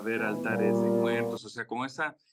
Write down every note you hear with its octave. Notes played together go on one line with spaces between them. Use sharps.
B2 E3
A#2 G3 A#3 B3